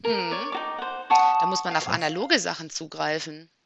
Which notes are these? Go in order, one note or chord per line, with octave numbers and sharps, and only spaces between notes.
A#4
C#5 D5
D#4 F#4 D6
C5 F#5
F#5 A5 C#6 D#6
F5